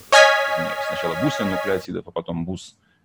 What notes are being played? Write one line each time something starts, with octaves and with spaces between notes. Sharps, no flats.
C#5 D#5 G#5 F6 G#6 B6